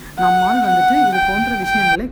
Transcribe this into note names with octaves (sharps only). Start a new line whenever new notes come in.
F#5
F#5
G5
G5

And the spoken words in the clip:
நம்மால் வந்துட்டு இது போன்ற விஷயங்களை